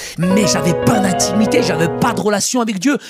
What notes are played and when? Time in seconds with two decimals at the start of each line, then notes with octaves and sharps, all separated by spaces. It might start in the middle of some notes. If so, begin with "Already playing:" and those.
0.23 C#5
0.30 B2 B4
0.43 D#5
0.56 G#3 C#5
0.60 B3
0.69 B4
0.82 B2 C#5
0.95 F#5
1.07 B3 F5
1.12 G#3
1.21 D#5
1.33 B2 C#5
1.47 B4
1.59 G#3 B3 A#4
1.72 G#4
1.85 B2